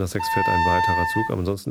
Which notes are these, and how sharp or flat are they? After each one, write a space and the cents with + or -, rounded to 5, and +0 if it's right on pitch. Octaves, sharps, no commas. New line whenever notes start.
A5 +30